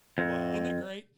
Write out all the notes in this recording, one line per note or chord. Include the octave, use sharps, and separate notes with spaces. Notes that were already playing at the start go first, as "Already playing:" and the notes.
F2